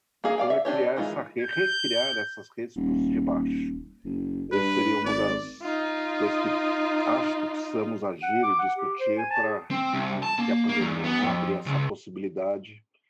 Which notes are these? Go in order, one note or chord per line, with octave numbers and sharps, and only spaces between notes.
A#3 G#4 F5
D5 F5 G5
E5
C4 D4 G4 C#5
C4
D#3 E3 G#3 F4
G6
D#1
F#1
G2 B4
G#1 D5
D#4 F4
F#5
D6
F#5
G4
C5
G#5
A5
G#4
C4
C2
A5
A#3
A#3
E2
B3
F2
C#2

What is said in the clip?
Então é criar essa recriar essas redes para os de baixo. Essa seria uma das coisas que acho que precisamos agir e discutir para e que a pandemia abre essa possibilidade